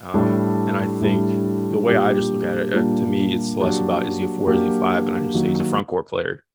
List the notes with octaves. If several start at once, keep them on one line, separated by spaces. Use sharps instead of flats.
A2 G3 D4 A4
A2 G3 D4 A4
A#2 G3 A#3 D4 G4
A#2 G3 A#3 D4 G4
F#3 A#3 D4 G4
F#3 A#3 D4 G4
D#3 F#3 A#3